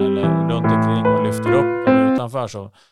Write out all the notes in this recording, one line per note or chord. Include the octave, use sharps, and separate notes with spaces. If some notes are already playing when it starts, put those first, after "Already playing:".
Already playing: G3 C4
E3
A2
B4
F4
C4